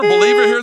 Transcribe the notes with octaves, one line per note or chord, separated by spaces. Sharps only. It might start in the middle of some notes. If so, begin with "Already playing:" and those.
G#4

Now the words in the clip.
a believer here